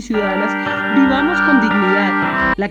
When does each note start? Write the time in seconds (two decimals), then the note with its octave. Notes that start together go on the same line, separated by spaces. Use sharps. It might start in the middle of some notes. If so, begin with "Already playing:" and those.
0.14 G3 D4 G4 A#4
0.66 G3 D4 G4 A#4
1.19 G3 D4 G4 A#4
1.71 G3 D4 G4 A#4
2.22 E3 G3 C4 E4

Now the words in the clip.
ciudadanas vivamos con dignidad, la